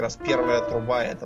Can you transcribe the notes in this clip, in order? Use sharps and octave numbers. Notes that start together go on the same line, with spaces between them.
F4
E4
D#4
B4
D5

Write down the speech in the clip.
раз первая труба это